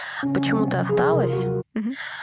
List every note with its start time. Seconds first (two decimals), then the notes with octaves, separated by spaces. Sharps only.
0.23 C#3 C#4
0.38 C#4
0.45 F#3
0.53 C4
0.67 C3
0.89 F3 G#4
1.11 C3 A#4
1.23 F4
1.33 F#3 F#4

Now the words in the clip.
почему ты осталась? Угу.